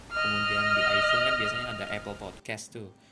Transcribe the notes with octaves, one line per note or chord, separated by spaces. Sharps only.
D#5 F6